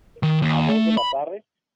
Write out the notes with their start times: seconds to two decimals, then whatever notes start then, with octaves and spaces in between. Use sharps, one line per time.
0.23 D#3
0.42 D#2
0.69 A3
0.97 B5